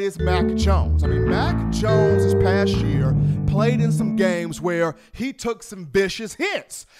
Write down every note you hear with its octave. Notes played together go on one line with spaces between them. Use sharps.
D#2 F#4 A4
A3
D#2
D#2
A1 F#4 A4
A1
A1
A2
D#3 G4 A#4
G2
G3
G3
A1
D3
G2
D3
A3
D#3
A3